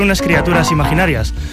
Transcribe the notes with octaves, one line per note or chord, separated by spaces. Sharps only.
C#4
F#1
G1
C6
C#2